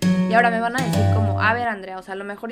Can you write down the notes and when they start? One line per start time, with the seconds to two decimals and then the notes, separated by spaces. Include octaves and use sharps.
0.02 F#3
0.78 E3
0.93 G2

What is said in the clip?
Y ahora me van a decir como, a ver Andrea, o sea, a lo mejor